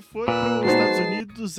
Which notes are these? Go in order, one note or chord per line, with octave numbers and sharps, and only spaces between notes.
A#2 B4 E6 F#6
G#3 B3 D#4 F#4 C5 A5 C7